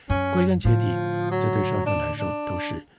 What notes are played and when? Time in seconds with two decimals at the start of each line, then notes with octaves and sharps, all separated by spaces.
0.10 F#2 C#4
0.65 A2 D3 F3
1.31 F#3
1.86 D4
2.19 D4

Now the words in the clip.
归根结底，这对双方来说都是